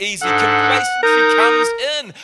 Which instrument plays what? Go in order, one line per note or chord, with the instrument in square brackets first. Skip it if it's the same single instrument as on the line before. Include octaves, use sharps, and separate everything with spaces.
[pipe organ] G#2 D4 A4 [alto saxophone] F#5
[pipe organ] D#4 D#6 G6 [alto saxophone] A#4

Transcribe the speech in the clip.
easy. Complacency comes in